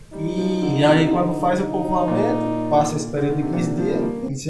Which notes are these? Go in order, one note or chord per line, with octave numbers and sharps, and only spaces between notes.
G3 D#4
F3
D3
C3
D3
D#4
A#2
D3
D#3
C3
A#2
A#2
F3
G3
A#3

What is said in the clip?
E, E aí, quando faz o povoamento, passa esse período de 15 dias, ele se